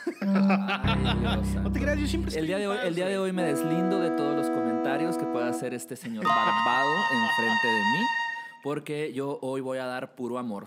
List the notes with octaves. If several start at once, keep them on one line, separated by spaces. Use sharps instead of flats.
G3
C2 G2 E3
B3 E4
F5 A#5 C6 D#6